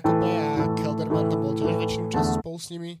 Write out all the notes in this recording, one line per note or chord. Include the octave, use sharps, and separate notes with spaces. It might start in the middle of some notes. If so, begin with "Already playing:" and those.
A2 E3 A3 G5
A2 E3 A3
A2 E3 A3
A2 E3 A3
E2 D3 A3 A5